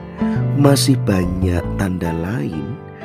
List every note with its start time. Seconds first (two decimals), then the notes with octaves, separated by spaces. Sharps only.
0.21 A3
0.36 B2
1.23 D1
1.42 F2
1.64 A1